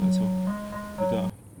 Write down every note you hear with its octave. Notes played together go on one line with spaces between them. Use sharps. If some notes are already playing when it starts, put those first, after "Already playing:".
Already playing: F#3
G#3
G#3
F#3